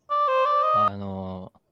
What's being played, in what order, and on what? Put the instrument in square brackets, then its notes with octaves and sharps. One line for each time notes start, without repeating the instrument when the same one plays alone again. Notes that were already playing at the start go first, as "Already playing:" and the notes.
[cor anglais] D5
C5
D5
D#5